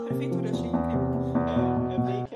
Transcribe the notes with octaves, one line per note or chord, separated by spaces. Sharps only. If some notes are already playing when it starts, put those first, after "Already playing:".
Already playing: A#3
C3
F3
E2
E2
C3
E2
E2
B2
B2
B2